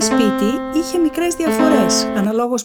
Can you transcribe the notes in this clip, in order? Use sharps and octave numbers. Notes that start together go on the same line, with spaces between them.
A3
C4
A3
C4
A3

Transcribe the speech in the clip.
σπίτι είχε μικρές διαφορές αναλόγως